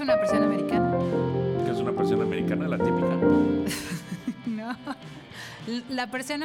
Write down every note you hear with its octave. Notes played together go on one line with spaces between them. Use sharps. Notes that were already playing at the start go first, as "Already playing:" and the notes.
D#5
D3 G3 A#3 D5
F2 C3 F3 C4 F4
C5
F2 C3 F3 C4 A#4
G4
G2 D3 F3 A3 F4
G4
G2 D3 F3 A3 G4
A4
G2 F3 C4
G2 F3 C4 A#4
C5
F2 D3 G3 A#3 A#4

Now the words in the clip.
una persiana americana? ¿Qué es una persiana americana? La típica. No. La persiana